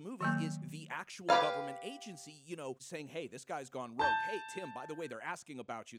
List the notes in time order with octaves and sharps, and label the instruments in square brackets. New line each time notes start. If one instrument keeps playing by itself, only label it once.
[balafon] D#3 F#3 A#3
[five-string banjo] G4 B4 F5 G#5
[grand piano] A5 G6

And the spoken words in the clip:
movie is the actual government agency, you know, saying, "Hey, this guy's gone rogue. Hey, Tim, by the way, they're asking about you.